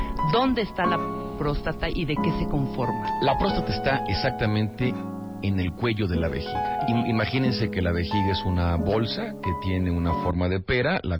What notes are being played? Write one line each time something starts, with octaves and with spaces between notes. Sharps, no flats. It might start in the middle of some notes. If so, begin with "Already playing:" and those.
Already playing: C#2 B2 F#3 A3 C#4 B5
B5
A2 F3 G#3 C#4 C#6
G#2 F3 G#3 C#4 B5
A5
A5
G#5
A2 G#3 B3 F#5
F#5
G#5
F#5
G#2 F#3 C#4
B2 G#3 B3
F#5
G#5
F#5
F5
G#2 G#3 B3
A5
C#3 G#3 D4
B5
C#3 F#3 A3 D4 B5